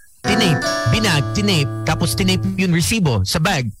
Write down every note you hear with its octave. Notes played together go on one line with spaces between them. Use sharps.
F2 B2 A6
D4 E4 C#5
A2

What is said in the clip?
Tinape, binag, tinape, tapos tinape yung resibo sa bag.